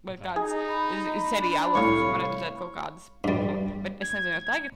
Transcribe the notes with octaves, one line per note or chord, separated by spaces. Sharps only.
D#4 G#4
B5
D4
C2 A2 C#5 F5
G2 G3
G#6